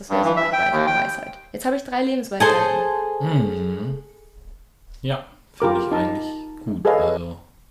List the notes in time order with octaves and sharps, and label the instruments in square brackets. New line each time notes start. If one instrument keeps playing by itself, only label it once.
[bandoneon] G2
E3
E5
G5
D#2
G5
[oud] G#4 A4 C5
[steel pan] F4 G4 A#4 D6
D#4 A5 A#5
G#4 A4 B4 C#5 D#5 F5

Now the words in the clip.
Das wäre so meine weitere Weisheit. Jetzt habe ich drei Lebensweisheiten. Mhm. Ja, finde ich eigentlich gut. Also.